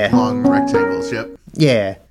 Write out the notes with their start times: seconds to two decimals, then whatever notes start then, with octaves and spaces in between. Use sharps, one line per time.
0.13 B3
0.45 C#4
0.74 A#4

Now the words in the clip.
like long rectangles. Yep, Yeah,